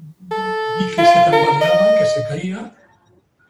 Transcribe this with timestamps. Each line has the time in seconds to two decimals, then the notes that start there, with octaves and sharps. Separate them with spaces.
0.31 A4
0.98 F4
1.32 A#4
1.61 D#5